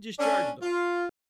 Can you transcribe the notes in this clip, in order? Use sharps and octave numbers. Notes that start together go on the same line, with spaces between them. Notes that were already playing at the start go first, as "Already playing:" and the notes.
C#4 D4 A4
F4